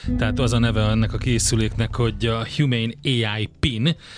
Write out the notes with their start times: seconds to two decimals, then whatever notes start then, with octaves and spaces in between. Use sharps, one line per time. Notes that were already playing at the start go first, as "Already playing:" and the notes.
0.04 D#1 G#1 B3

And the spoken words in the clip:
tehát az a neve ennek a készüléknek, hogy a Humane AI pin,